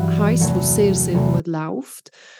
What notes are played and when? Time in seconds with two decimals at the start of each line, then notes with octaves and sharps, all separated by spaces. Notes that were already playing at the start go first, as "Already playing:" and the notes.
Already playing: G2 E3 F#3 G3 F#4
0.40 E2 C3 F#3 A3
1.14 E2 C3 F#3 A3